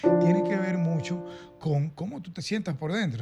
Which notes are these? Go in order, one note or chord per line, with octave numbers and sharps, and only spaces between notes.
F3 D4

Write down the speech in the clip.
tiene que ver mucho con cómo tú te sientas por dentro.